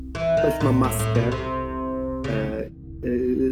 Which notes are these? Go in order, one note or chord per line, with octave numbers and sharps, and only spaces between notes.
E3
D#3
A#2
A2
A2
B2
C3
C#3